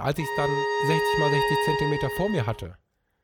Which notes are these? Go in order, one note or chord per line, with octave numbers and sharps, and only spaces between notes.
G#4 A#5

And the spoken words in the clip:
Als ich es dann 60 mal 60 Zentimeter vor mir hatte,